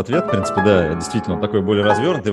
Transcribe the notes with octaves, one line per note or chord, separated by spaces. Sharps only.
A2 E3 G#3 E5 E6
D5 D6
E5 E6
G#5 G#6
D2 C#3 G#3
G#2 G#3
F#6
G#2 G#3 G#5 G#6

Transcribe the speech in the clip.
ответ. В принципе, да, действительно, он такой более развернутый.